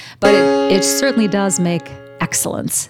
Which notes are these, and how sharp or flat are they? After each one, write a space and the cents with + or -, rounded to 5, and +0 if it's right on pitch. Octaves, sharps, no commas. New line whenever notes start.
C#4 +0 G#4 +0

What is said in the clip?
but it it certainly does make excellence.